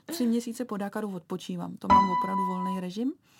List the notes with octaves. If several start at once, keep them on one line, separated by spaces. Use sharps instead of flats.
B5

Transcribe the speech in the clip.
Tři měsíce po Dakaru odpočívám, to mám opravdu volný režim,